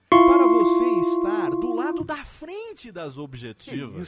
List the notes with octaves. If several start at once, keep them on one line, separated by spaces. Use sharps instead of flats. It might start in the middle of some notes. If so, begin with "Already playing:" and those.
E4 F4 C6 C#6